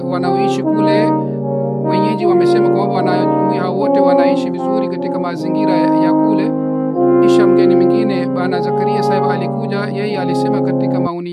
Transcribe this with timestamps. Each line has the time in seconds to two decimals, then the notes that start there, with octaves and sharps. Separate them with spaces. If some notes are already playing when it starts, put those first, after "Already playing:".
Already playing: C#3 F3 C4
0.24 G4
0.63 C#3 G3 A#3 D#4
1.41 C#4
1.82 D#4
2.20 C#3 G3 A#3 F4
3.00 D#4
3.78 C3 F3 C4 C#4
4.56 C4
4.96 C#4
5.35 D#3 G#3 C4 D#4
6.93 C#3 G3 C4 F4
8.50 C#3 G3 A#3 G#4
10.08 C#3 F3 G#3 C4 G#4